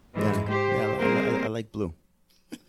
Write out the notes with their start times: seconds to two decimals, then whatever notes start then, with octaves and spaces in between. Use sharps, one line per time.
0.14 G#2 E3 G#3
0.49 G4 C5
0.99 G3 A#3 C4 G#4 A#4 C5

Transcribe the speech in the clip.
Yeah, okay. yeah, I, I, I, like blue.